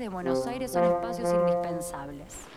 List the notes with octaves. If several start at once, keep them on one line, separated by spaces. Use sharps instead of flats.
C3
F3
F3